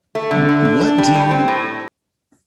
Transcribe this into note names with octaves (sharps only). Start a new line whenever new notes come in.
A3
D3
D3
D4
D4
G3
A2
C4
A2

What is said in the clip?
what do you